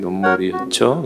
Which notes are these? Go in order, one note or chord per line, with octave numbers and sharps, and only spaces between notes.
A#4 C#5 F#5
F#4